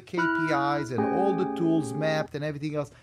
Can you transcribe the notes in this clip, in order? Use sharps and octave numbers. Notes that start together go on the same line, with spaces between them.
E4 B5 F6 F#6
A3 C#4 G4 G#4 G5 G#5